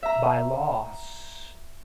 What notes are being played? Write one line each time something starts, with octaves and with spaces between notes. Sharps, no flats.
E5 A#5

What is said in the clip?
by loss.